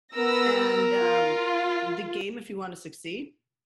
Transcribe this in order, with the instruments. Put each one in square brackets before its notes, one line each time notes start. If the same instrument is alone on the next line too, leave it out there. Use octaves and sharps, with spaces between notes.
[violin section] B3 E6 A#6 [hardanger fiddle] A#4
[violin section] F4